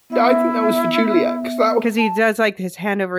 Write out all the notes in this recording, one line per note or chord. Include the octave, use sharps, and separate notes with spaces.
B3 E4 E5
A5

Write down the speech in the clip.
I think that was for Juliet because that because he does like his hand over